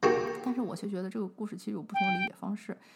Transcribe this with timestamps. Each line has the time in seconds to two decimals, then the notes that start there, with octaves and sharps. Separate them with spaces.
0.03 A#3 F#4 G4
1.94 G5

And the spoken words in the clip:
但是我却觉得这个故事其实有不同的理解方式。